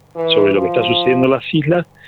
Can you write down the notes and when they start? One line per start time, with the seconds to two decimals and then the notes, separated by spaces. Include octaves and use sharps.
0.15 E3
0.56 F3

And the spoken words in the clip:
sobre lo que está sucediendo en las islas